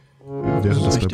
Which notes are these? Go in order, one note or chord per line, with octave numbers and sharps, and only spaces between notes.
C#3
E3 A3 C#4 F4
C#3
E3 A3 C#4 F4